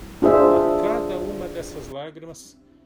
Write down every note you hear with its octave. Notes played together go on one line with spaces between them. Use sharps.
D4 F4 G#4 C5 E5